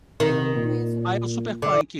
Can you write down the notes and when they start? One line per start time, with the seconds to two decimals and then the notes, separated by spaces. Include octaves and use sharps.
0.20 C3 D#3
0.56 A#2
1.62 D3